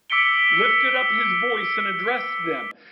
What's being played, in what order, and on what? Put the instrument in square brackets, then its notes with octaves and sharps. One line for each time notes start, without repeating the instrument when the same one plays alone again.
[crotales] D6 E6 B6 C#7 D7 G7